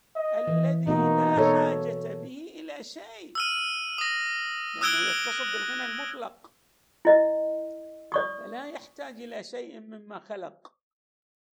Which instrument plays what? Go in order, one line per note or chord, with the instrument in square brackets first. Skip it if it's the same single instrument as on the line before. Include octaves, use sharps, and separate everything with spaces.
[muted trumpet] D#5
[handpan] E3
[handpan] B2 A#3 F#4 [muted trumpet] D#4
[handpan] B2 A4 C#5
[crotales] E6 F6 D#7
D#6 A#6
D#6 E6 F#6 G#6 D7 G7
[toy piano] E4 D#5
D5 C#6 D#6